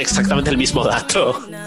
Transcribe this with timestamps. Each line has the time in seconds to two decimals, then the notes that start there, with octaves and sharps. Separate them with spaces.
0.11 G3
0.34 D#3
0.42 E3
0.73 D#3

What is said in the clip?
exactamente el mismo dato,